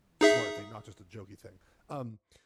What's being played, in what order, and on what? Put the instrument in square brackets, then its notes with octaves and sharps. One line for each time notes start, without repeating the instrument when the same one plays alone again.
[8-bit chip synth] D#4 G#4 E5